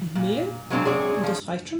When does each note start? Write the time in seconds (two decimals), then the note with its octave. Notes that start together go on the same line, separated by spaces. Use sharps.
0.15 A#2
0.70 F#3 G#3 A#3 C4 D4
0.85 G#4 C#5 D5
1.23 F3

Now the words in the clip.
und Mehl. Und das reicht schon.